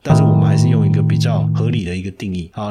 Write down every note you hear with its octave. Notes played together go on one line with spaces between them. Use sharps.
A2 D#3